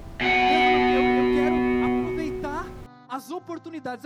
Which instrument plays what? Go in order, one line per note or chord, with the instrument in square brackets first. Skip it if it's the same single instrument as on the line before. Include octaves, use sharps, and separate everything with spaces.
[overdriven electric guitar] B2 F#5